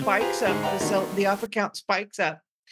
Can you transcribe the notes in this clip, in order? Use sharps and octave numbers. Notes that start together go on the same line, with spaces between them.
C4
F4 G4 G#4 B4 C5 A#5
D2 G#2 D#4 G#4 C5
B4 D5 E5 F#5 G5 A#5
D#3 F#3 A3 B3 D4 D#4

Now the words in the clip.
spikes up. The sell the offer count spikes up.